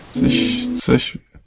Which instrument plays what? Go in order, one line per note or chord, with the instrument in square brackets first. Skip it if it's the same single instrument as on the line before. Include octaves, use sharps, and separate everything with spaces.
[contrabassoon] C#3 [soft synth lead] B3
[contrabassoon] A2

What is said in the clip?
Coś, coś,